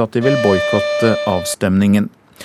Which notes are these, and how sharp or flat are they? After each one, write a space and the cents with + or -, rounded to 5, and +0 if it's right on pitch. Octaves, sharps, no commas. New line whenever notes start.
D5 +20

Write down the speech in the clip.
at de vil boikotte avstemningen.